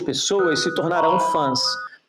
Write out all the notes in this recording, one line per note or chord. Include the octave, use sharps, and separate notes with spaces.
B4 D#6 E6 F#6
E5 F5 A#5 B5 C#6
C5 B5 G7
D#6 F#6